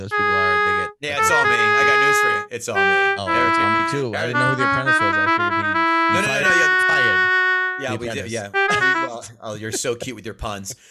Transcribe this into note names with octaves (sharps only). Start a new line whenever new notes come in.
G#4
A4
A#4
G#4
G#4
G4
E4
D4
C#4
D#4
E4
D#4
E4
F4
E4
D#4
E4
F#4
G4
G#4
F#4
E4